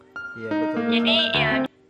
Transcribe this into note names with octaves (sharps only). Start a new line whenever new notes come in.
F6
D#4
A#3
E5
G6
D2
C4